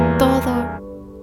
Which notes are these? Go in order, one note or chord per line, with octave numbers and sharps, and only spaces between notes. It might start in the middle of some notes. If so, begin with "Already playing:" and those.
Already playing: E2 E3 A#3